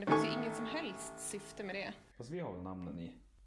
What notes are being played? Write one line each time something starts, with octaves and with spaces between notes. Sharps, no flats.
A1 D#3 A3 A4 G#5 C#6